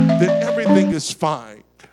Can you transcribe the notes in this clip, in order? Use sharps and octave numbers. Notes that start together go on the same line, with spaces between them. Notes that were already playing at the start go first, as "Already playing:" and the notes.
Already playing: E3 A3 C4
E5
D5
D5
G3 D4 D5